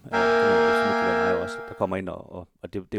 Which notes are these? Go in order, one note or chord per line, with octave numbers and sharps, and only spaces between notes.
A#3 A#4 E5 F5 G5 G#5